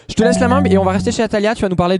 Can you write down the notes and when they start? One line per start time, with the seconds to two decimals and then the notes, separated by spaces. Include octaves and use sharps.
0.22 F#3 E5
0.36 F#2
0.51 F#3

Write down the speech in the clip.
Je te laisse la main et on va rester chez Atalia, tu vas nous parler